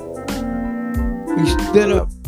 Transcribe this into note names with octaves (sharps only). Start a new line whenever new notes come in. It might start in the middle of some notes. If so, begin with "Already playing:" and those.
Already playing: E2 C3
A#2 C4
C#4
A#3 C4
F3
G2
G2
F3 D4 E4
E4
D#4 F4
F3
F4 G4
C3 F#4 G#4